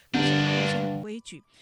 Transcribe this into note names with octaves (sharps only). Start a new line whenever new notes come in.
G2 D3 D4 A#4 G6